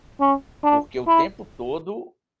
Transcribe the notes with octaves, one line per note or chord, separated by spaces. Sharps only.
C#4
D4
E4